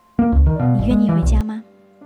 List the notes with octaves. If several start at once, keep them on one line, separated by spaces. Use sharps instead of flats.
A#3
C#2
D#3
B2
G#1
G#3
E3
B1